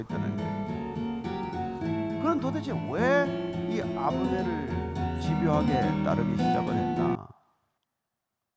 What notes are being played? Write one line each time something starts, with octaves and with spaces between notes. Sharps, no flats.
G#2 E3 G3 A#3
G#2 E3 G3 A#3 A4
D2 C#3 F#3 A#3
D2 C#3 F#3 A#3
D2 C#3 F#3 A#3 G4
G4
D2 C#3 F#3 A#3 F#4
G#2 E3 A3 E4
G#2 E3 A3
G#2 E3 A3
G#2 E3 A3 D4
A2 F3 A3
A2 F3 A3 C#4
A2 F3 A3
A2 F3 A3
E2 C#3 F#3 C4
B3
E2 C#3 F#3 A#3
E2 C#3 F#3
E2 C#3 F#3 B3
D#2 D#3 G3
D#2 D#3 G3 C4
A#3
B3
D#2 D#3 G3 C#4
D#2 D#3 G3
A#2 F3 A3 B3
A#3
A#2 F3 A3 B3
A#2 F3 A3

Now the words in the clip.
있다는 거예요. 그는 도대체 왜이 아브넬을 집요하게 따르기 시작을 했나?